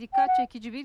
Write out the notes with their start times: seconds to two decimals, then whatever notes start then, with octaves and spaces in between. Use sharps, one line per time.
0.14 G5
0.27 F#5